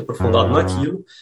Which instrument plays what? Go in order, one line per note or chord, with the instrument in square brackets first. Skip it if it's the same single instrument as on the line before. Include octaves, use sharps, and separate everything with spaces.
[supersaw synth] F#2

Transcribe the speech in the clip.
aprofundado naquilo.